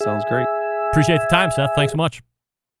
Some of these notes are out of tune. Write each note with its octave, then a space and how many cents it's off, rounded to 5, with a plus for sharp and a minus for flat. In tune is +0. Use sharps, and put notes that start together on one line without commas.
G#4 +0 E5 +0